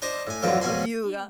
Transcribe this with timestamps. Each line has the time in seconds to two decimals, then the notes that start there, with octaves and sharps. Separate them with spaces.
0.02 D4 C5 D#5 D6
0.27 A2 G#5
0.42 F2 D3 E3 F#3 F4 G5
0.61 F2 B2 C#4 G#5 B5 C6